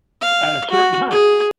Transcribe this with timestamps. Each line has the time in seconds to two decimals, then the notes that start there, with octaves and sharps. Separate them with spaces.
0.21 F5
0.70 F#4
1.11 G#4